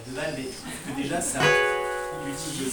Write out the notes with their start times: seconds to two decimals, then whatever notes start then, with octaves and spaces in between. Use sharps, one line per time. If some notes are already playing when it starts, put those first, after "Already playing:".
1.40 F#4 G#4 B4 C#5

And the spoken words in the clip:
à deux balles, mais je trouve que déjà, ça, il l'utilise